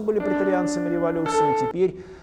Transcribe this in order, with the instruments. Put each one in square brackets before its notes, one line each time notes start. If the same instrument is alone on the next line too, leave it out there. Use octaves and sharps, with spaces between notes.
[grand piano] D4
A4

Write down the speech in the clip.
были претарианцами революции, теперь